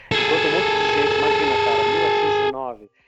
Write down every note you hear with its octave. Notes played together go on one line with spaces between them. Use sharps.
G#4 A4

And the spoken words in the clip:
Enquanto um monte de gente, imagina, cara, 1919,